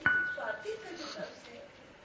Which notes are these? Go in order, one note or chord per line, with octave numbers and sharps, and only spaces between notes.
F#6